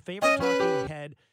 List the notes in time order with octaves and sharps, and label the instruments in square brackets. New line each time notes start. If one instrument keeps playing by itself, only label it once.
[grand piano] C#4 [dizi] D#5
[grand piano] C#4 [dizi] B4
[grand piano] G4